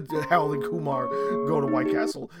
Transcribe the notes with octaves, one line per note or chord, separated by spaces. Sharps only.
A#5
C#4 C5 C6
G#4
A#3
A#3
C#4 C#5 C#6
G#4
A#3
A#3
D#4
G4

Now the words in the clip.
Harold and Kumar go to White Castle.